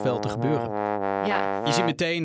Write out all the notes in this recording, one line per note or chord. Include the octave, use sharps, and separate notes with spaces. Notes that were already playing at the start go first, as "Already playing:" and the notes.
Already playing: G#2
A#2
G#2
G2
G2
A#2